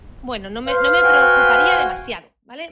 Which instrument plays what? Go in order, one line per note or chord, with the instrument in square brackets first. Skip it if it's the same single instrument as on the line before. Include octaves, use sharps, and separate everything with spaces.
[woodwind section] B4 C5 F5
[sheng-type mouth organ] F#4 G5 G#5